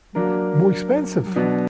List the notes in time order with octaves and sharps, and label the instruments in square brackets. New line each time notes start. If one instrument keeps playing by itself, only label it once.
[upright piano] F#3 A#3 D4 A#4
B2 F#3 B3 D4